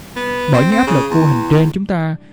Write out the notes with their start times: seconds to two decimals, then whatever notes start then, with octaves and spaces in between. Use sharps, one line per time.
0.16 B3
0.54 C4
0.72 C4
0.87 C#3
1.11 E2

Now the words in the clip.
Bởi những áp lực vô hình trên chúng ta